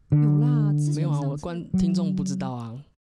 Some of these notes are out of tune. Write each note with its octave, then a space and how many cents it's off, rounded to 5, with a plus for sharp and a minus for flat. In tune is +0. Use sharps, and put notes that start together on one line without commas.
D3 +10
F#3 +15